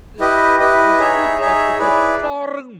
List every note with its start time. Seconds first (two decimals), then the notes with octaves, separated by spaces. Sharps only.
0.20 E4 G4 B4 D#5
0.59 E4 G4 B4 D#5
0.99 D#4 G#4 C#5 E5
1.39 D#4 G#4 C#5 E5
1.78 E4 G#4 B4 D5